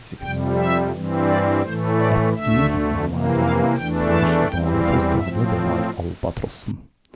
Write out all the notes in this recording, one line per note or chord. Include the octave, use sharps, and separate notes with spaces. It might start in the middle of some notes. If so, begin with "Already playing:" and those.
F2 C3 G3 G5
E5
G2 E3 G3 C4
D5
A2 E3 A3 C5
D5
D2 D3 A3 E5
C3 E3 A#3
F5
E2 E3 A3 D4 G5
A5
E2 E3 G3 C4 G5
F5
A2 F3 C4 E5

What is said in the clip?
heksekunst. Et dyr man var uh, særs var for å skade, det var albatrossen.